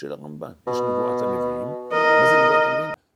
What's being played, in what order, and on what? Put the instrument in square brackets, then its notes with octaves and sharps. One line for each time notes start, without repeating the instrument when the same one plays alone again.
[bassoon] B2
[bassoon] A#4 [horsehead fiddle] D#5